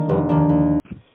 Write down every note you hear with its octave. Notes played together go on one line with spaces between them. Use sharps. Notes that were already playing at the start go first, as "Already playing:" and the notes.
Already playing: D#3 A#3 D4
F1
D#2 D#3 A#3 D4
D#2